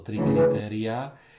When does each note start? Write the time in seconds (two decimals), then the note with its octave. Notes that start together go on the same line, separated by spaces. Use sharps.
0.18 D2 C#3 E3 F#3 A3
0.32 E3